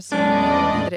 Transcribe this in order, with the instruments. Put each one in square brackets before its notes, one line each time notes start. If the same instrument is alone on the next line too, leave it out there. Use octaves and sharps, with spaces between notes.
[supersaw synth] E2 D5 D#5 [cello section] G#3 [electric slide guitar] A3 C#4 G#5 [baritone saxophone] D4